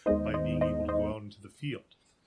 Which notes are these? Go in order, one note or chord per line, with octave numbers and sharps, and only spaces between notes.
D#2 D#3 G#3 B3 D#4 C5 D#5
C5 D#5
C5 D#5
C5 D#5